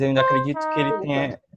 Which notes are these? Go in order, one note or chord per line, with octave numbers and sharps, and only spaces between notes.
C5
D#4